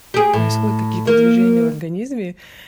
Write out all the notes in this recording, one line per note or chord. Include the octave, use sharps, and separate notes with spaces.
G4 G#4
A2
A#3